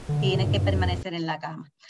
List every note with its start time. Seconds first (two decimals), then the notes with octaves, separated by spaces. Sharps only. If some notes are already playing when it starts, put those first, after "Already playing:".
0.09 D3
0.22 C3
0.34 A#2
0.46 G2
0.59 G2
0.70 F2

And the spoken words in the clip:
tiene que permanecer en la cama.